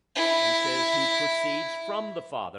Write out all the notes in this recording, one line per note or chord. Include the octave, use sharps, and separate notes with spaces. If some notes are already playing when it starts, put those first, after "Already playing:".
E4